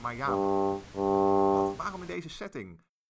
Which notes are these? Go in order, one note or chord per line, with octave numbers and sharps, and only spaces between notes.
G2
G2